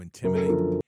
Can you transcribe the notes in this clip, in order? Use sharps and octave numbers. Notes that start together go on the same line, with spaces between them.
F#2 A#4
A4
D3 F3 A#4